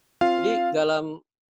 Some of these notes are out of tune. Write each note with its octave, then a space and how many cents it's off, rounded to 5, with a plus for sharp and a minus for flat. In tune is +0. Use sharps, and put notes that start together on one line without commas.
C4 +20 F4 +0 F5 -5